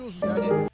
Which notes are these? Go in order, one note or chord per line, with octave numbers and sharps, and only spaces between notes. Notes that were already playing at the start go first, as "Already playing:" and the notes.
G#2 D5
A#4
D#3 G#4